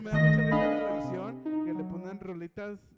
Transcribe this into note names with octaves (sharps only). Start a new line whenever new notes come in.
G1 D#3 A3 D#5 A#6
D4 A4 D#5 F5 G#5 B5
C3
D#4
F#3